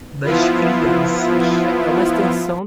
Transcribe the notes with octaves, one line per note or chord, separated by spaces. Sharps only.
F3 B3 E4 F4